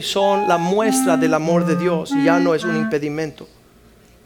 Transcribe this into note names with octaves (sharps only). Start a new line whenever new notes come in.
G#5
C4
F3
C#4
A3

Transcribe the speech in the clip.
son la muestra del amor de Dios, ya no es un impedimento.